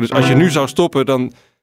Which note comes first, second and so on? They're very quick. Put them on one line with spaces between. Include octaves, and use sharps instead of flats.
C3 B3 E3